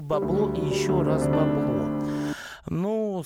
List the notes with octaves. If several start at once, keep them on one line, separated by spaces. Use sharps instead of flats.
G3
D2 F#3
G3
D3 F#3
G3
D2 A3
C4
D3 D4
D4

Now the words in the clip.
бабло и еще раз бабло. Ну,